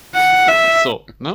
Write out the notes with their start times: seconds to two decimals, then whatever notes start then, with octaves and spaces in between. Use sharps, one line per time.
0.14 F#5
0.48 E5